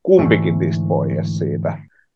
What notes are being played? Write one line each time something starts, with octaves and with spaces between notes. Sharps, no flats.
G#2 D3 E3 A3